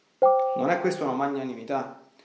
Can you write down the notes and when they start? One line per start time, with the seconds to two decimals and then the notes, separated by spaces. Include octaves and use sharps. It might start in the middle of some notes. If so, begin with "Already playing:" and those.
0.22 C5 G5 D6